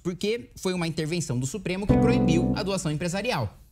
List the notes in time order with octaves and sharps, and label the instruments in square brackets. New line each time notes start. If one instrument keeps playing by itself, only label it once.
[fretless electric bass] C2 D3 B3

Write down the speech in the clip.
Porque foi uma intervenção do Supremo que proibiu a doação empresarial.